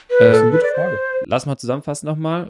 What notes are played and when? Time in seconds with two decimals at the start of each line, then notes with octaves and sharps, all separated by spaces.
0.11 B4
0.31 A4
0.52 B4
0.63 D5
0.73 C5